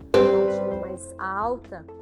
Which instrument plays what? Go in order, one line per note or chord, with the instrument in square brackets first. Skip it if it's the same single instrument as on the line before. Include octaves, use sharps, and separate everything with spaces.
[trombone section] G3 [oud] C4 [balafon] G4 [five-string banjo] B4